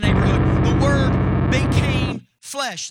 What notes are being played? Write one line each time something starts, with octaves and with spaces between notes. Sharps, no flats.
F#1 B1